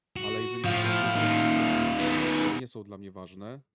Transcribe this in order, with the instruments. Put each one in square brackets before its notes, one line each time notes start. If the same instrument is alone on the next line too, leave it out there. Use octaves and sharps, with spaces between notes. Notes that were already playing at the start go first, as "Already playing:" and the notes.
[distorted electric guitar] F#4
[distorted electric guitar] A2 [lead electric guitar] F3 [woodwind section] F5
[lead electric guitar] A#2 D#3 [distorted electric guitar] D#4 F4
[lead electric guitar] D#3 B3